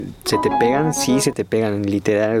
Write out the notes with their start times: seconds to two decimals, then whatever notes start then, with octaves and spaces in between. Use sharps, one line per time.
0.24 F#4
0.32 D#4 B5
0.45 C#4
0.51 G#5
0.58 B3
0.70 G#3
0.82 B3
0.95 C#4
1.07 G#3